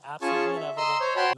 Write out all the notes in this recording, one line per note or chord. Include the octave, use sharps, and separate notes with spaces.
C#4 F4 G#4 G#5 A5 C#6
E5
D#5 A#5 C6 E6
C5 C#5
F#4 C#5 G5 A5 B5 C6